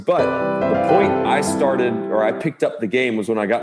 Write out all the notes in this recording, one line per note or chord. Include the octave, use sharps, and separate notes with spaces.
C3 B4 D5
E3 G3
C3 C5 E5
E5
D5 F5
E3
G3 G4 B4
C3 F4 A4
G3 F4
C3 E4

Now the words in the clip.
But the point I started or I picked up the game was when I got